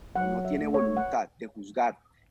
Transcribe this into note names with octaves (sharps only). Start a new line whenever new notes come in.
F#3 F#5
E5
A3
C#5
F#5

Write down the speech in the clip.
o no tiene voluntad de juzgar